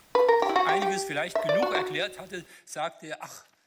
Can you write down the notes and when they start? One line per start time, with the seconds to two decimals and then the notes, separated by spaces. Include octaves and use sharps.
0.15 B4
0.28 A#4
0.42 G4
0.49 E4
0.56 F#4
0.69 G4
0.82 G4
1.35 E5
1.49 D5
1.62 F#4
1.75 F#4